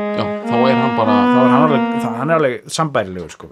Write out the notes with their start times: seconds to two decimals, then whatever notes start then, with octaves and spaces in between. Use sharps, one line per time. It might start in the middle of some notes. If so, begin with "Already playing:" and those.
Already playing: G#3
0.46 A#3
1.08 B3
1.70 A#3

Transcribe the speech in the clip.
já, þá er hann bara þá er hann alveg, það, hann er alveg sambærilegur sko,